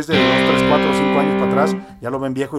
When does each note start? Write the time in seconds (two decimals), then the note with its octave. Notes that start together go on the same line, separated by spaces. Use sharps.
0.13 G3 C4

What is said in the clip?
es de 2, 3, 4, 5 años para atrás, ya lo ven viejo